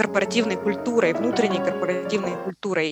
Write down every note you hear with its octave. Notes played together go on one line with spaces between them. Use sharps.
F#2 G#3 G#4
F#3 A3 A4
F#2 A#3 A#4
C#3
D#4
B3
D#5
A#2 E4 E5
G3 F#4 F#5
C#4 C#5
G#3
C#3
F3 D5
C#5
A#3 C4 C5